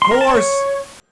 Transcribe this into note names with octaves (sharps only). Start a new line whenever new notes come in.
C6
A#4
A5
C#5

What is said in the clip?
course,